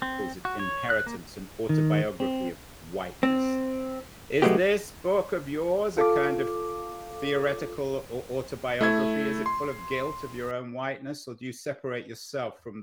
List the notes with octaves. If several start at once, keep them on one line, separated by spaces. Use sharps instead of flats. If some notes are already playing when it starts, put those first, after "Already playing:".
C4
F#4
C#5
F#6
A#3
D#3
C4
C4
F#3 G#3 A3 B3 G4
F4 A4 F5 D6
A3 E4 E5 G#6
C6